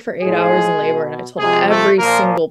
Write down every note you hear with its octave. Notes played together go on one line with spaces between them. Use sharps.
A2 F3 G#3 G#4
B2
C3 F3 G#3 G#4
A3 A4
A#2 F3 A#3 A#4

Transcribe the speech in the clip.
for eight hours in labor, and I told every single